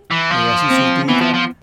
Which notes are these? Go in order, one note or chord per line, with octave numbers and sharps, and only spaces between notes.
E3
F3
C4
E3 B3
F3
F3